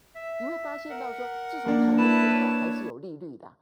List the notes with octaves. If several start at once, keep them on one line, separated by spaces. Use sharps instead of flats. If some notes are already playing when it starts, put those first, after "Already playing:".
E5
A#4 F#5
A#3 D4
E4 B4 A5
C#5